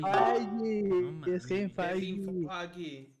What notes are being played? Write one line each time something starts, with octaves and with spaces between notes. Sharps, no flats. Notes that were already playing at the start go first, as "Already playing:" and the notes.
F#4 G4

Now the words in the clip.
Feige, es Kevin Kevin Feige. Feige.